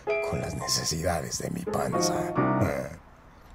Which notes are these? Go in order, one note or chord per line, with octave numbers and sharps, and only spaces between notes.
G#4 E5 D7
C6
G#3 A4
G#1 F3 F#4 D#5 F5 C#6
C2 C3 D4 D#4 F#4 D6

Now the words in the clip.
con las necesidades de mi panza. Ah.